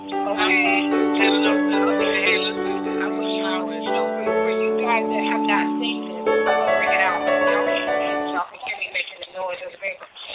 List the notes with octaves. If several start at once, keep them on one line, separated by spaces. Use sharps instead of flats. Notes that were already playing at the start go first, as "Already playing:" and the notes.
Already playing: G2
G4
G2
F#4
G2 G4
F#4 A4
D3
G4 B4
G2 A4 C#5
G4 B4
G2
D5
A4 C#5
G2 F#4 A4
F#4
G2 G4
F#4 A4
A3
D3
A3 G4 B4
F#3 A4 C#5
D3
D3
F#3
D3
D3 A4 C#5
D5 F#5
F#3 C#5 E5
D5 F#5
D3 D5 F#5
D5
C#5 E5
C#5
F#3 B4 D5
C#5 E5
D3 D5 F#5
D5 F#5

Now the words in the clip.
Okay. We've had enough sense. I think, hey, let's do this. I wish you know, for for you guys that have not seen this, I'm gonna bring it out. Y'all can't see, but y'all can hear me making the noise of the paper.